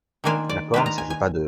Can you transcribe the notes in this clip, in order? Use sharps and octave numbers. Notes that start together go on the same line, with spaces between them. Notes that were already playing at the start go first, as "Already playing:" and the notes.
D#3 A#3 D4 F4 G#5
D5
D#3 A#3 D4 F4 B4
A#5
G#5
G#5